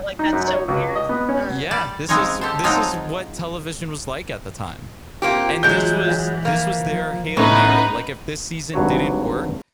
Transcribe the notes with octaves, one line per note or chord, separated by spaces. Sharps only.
D#4
F#2
C#5
C#2
D#5
B3
C#4
G3 D5
C#3 G#3 C4 C#4 D#4 C#5
G4 A4 C5
F3 F#3 G#3 C4 D#4 F4
A#3 C4 F4 G4
E3 F#3 G#3 G6
F3 A#3
A2 B3 C#4 D#4 B4
G#1 G2 F#3 C#5